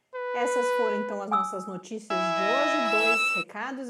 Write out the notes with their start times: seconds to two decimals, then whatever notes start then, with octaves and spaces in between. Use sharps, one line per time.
0.15 B4
1.31 G#5 D#6 E6
2.10 E4 E5 G#5
2.40 D#5
2.88 E6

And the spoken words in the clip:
Essas foram então as nossas notícias de hoje. Dois recados.